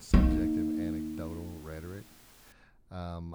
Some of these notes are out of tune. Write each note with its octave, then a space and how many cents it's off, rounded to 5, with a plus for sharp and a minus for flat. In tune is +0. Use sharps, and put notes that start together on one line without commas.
A#3 +0 D#4 +0